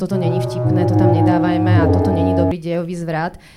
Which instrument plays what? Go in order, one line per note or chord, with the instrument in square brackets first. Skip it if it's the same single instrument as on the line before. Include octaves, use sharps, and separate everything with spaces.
[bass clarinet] B2
A#2
B2
B2
G#2
A#2
G#2
A#2
G#2
G#2
F#2
F2
F#2